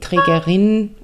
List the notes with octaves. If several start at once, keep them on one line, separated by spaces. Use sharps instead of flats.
C#5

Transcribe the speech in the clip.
Trägerin